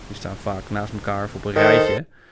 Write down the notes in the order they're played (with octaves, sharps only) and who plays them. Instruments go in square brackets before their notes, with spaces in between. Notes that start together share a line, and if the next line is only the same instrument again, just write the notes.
[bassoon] D#3 [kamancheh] A4 C5